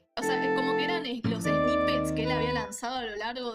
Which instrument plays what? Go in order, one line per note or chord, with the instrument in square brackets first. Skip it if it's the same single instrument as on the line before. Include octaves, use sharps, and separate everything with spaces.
[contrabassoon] F1 [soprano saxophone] A4
[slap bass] A1 A2 F3
[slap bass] D#2 C4 [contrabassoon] D#3 [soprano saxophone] D5
[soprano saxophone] B4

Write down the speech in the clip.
o sea, es como que eran los snippets que él había lanzado a lo largo